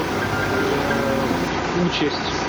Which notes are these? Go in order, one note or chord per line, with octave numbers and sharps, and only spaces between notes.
G#2 F6
G6
F6
G6
G3 C4 F6
A#2 G6
F3 C4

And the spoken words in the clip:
Е, участь,